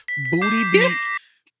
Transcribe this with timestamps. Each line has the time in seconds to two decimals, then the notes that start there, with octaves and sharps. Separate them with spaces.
0.08 B6
0.25 B6
0.42 D6 G6 C7
0.58 B6
0.74 B6
0.91 A#6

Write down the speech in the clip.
booty beat.